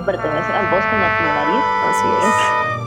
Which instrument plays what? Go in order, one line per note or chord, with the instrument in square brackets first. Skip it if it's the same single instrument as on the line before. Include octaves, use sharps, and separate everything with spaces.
[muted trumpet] A3
[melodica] A4 B4 B5
[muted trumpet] D#5